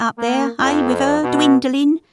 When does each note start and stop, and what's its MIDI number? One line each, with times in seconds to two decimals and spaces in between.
0.17 0.48 58
0.62 1.17 41
1.22 1.55 47